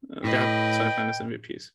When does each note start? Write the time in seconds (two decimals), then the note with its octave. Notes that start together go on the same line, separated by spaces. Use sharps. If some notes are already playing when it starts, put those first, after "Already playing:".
0.24 A2 B4 D#5 G5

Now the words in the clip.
Äh, Der hat zwei Finals MVPs.